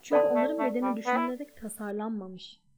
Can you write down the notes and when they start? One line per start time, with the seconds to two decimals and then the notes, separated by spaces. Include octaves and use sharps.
0.12 B3 A4 D5 A5 C6
0.35 A3
0.59 A3
0.82 G3
1.06 B3
1.17 E4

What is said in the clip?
Çünkü onların bedeni düşünülerek tasarlanmamış.